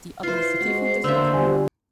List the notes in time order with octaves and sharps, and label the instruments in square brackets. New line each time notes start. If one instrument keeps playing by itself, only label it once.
[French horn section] E4 B4 [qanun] F4 C5 [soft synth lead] C7
[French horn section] G#3 C5 [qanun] F#4
[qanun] D3 E5 [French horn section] A#3 [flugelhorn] C5 [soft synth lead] E6
[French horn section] B2 F3 G3 [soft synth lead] G#5